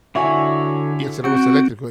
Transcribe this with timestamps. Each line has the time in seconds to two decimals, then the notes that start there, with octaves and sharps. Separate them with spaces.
0.15 D3 E4 F#4 C#5 G#5
1.24 C4 F#4 G6 D7